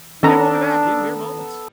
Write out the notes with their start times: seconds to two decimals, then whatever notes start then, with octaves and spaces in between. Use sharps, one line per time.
0.23 D#3 B3 C#4 D4 A4 A#5